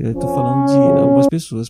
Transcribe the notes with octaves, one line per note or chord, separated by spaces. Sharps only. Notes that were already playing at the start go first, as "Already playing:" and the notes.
F2 F3 C#4
F2 C#3 F#3